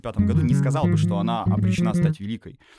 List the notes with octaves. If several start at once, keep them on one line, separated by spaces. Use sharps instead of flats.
F#2 G#3
D#3
C#3 F#3
G#2 F3
D#3
F3
G#2 F#3
G#3
F#3
F3
F3
D#3